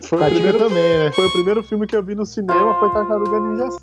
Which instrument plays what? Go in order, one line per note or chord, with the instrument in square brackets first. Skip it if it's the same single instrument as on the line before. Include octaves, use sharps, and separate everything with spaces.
[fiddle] G#4
C5
C#6
[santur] F4 C5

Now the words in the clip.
foi o primeiro, também, né? Foi o primeiro filme que eu vi no cinema, foi Tartaruga Ninjas